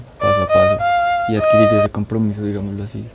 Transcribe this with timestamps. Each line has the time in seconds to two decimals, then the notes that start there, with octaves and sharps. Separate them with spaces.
0.21 D5
0.50 D#5
0.81 F5
1.40 D#5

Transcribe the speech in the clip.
paso a paso y adquirir ese compromiso, digámoslo así,